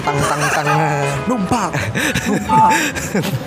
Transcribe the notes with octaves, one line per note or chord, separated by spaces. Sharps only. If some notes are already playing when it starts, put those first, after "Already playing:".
F4 G4 G#4 B4
D#5
D5 E5 G#5 A5
E4 G#4 B4 D#5
F#5
C#4 A5 D#6